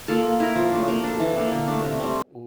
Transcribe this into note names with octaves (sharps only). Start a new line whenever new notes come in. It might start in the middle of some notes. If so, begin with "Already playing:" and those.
A#3 F4 A4
A#3
E4 A#4
F3
A3 D4
A#3
D4 A4
E3
A#3 D4 A4
D3
A3 D4
C3
G3 C4